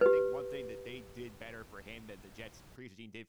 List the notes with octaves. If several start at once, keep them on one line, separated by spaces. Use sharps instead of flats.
G4 B4